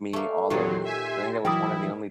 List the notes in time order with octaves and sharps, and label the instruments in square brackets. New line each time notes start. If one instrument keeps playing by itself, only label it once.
[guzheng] A3 A#3
[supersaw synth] E2 F#3 [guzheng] A#2 D#3 C#5 [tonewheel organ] G4 C6
[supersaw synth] E5 G#5
[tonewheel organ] E3 F#3 [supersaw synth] E4 [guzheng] A#4 D5 [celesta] G5 D#6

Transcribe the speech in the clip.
me all of. I think that was one of the only